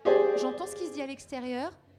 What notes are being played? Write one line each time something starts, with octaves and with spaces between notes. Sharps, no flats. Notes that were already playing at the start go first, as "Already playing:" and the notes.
G4 G#4 C5 D5